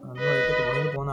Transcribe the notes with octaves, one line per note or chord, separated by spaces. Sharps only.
B4 D#5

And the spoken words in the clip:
അന്ന് വൈകിട്ട് തോണിയിൽ പോകുന്ന